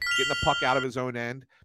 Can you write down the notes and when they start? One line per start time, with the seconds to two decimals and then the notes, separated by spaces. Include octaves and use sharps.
0.02 B6
0.07 F6
0.11 F7
0.16 G7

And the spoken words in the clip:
getting the puck out of his own end.